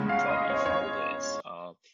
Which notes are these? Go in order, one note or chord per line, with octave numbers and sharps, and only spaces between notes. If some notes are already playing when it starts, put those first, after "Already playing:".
Already playing: C#3 G#3 C#4 F#5
F5
D#5
C#5
C#5